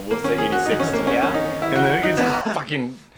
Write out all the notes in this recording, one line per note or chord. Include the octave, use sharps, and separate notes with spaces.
A#3
C#4
G#4
F#4
D#4
C#4
A#3
C#4
C#4
D#4
E4
F#4
F#4
D#4
B3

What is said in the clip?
We'll say 86 tonight. Yeah. And then it gets fucking.